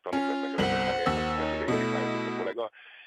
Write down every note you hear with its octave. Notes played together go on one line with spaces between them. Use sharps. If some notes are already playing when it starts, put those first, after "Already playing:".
C#4 F4
G1 C2 C5 F#5 F#7
D#2 E6
C#4 D#4
B2 A3 E4